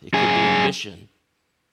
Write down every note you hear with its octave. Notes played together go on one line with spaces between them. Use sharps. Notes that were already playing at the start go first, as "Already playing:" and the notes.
F#2 G#4